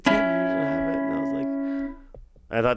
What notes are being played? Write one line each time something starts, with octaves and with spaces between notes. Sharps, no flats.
C#4 E4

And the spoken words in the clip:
10 years I'll have it, and I was like, I thought